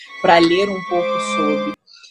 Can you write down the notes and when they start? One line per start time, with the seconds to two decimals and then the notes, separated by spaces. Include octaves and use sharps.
0.10 C#6 B6
0.87 G#3 C5 D6